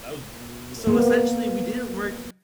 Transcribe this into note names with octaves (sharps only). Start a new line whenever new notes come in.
A#3 B3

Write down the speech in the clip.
That was brutal. So essentially, we didn't work